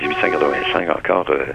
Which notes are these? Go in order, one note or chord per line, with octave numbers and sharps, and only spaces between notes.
F#4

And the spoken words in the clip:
1885 encore,